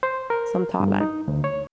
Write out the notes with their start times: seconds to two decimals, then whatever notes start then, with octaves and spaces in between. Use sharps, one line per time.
0.03 C5
0.30 A#4
0.80 G2
1.01 D#4
1.28 D2
1.44 C#5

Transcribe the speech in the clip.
som talar.